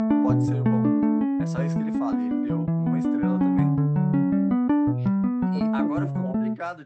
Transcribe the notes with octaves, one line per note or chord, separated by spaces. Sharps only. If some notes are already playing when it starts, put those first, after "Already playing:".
Already playing: A3
D4
B2
B2
A3
D4
A3
C#4
E3
E3
A3
C#4
B3
D4
E3
E3
B3
D4
F#3
C#4
D3
D3
F#3
C#4
G3
B3
D4
B2
G3
B3
F#3
A3
D4
C#3
F#3
A3